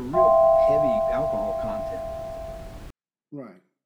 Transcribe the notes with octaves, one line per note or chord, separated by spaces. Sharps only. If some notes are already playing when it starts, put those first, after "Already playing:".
E5 F5 G5 C6